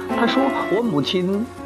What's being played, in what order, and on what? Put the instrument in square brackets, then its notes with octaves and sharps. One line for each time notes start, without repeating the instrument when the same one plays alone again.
[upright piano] A3 C4 [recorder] E5
[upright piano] C4 E4 [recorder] E5
[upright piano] G4
D4 F4